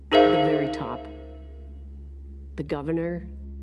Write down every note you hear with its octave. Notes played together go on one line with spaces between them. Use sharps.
D#4 G#4 A#4 C5 E5 F5